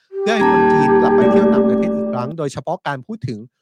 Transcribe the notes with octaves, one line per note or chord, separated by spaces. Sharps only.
G4
D#1 A5 A#5 G#6
A3 D5